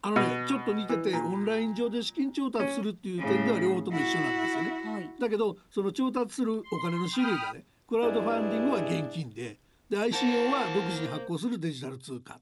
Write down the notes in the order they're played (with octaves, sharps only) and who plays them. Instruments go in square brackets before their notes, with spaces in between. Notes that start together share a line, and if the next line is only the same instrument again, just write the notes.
[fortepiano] B2
E3
A#2
C#4
[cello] A2 C#3
E4 F#4
[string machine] C6
G5 B5 D#6 F6
[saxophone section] G2 G#3 D4 E4 G#4
[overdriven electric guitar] A#3 A#4 [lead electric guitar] E4 F#5 [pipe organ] C5 [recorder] A5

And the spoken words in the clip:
あのねちょっと似ててオンライン上で資金調達するっていう点では両方とも一緒なんですよね。はい。だけどその調達するお金の種類がねクラウドファンディングは現金でで ICO は独自に発行するデジタル通貨